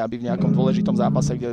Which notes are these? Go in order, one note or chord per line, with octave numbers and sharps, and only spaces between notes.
F#3
F1 F2 D3 F3 G#3
F1 F2 D3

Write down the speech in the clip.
aby v nejakom dôležitom zápase, kde